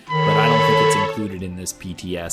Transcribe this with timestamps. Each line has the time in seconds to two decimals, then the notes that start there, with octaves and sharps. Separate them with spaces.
0.10 D#3 A4 C#5 B5